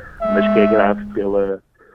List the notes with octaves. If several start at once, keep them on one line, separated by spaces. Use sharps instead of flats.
G#3 E5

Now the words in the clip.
mas que é grave pela.